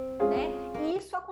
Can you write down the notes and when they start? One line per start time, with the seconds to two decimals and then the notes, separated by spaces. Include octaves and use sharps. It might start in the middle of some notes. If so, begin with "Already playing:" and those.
Already playing: C4
0.19 G#3 C#4 F4 G#4
0.74 A#3